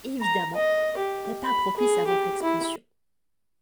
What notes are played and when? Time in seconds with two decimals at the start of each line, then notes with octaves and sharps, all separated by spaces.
0.21 A#5
0.55 D#5
0.97 G4
1.45 B5
1.77 G#4
2.07 G4
2.42 E4